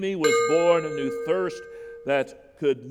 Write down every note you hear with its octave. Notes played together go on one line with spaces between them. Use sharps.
A#4 G6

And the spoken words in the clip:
me was born a new thirst that could